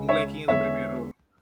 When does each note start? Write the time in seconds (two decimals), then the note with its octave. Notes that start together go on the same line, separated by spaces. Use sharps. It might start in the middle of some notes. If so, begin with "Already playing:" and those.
Already playing: C#2 C#3 G#3
0.09 C#5 E5
0.48 E2 D3 G#3 C#5 E5